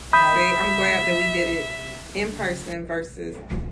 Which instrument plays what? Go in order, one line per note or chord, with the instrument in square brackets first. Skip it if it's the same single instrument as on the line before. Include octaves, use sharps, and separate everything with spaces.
[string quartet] E5 [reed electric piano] B5 D#6 G6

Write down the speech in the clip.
Like, See, I'm glad that we did it in person versus